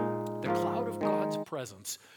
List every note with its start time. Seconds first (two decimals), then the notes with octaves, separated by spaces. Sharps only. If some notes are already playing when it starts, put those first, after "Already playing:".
Already playing: A#2 G#3 D#4
0.46 G#2 F3 A#3 F4
1.01 D#3 G#3 D#4